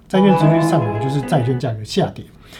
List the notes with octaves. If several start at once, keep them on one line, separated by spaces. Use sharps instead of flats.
E3
E3 D4
G#3 E4
F4
G#4
G#4
G#4
B3
B3